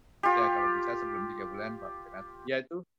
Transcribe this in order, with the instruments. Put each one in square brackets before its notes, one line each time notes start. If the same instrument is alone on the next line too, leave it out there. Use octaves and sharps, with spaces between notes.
[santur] F4 G4